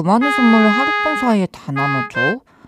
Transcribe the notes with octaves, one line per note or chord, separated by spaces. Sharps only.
G#4
G#4
C5